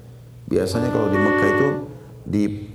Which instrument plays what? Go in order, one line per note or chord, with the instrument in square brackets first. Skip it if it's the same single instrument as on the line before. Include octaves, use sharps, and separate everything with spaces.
[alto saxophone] D4
[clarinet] F#4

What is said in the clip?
Biasanya kalau di Mekah itu di